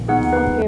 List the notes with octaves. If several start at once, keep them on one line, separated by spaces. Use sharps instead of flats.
B3 D#4 G#4 F#5
B4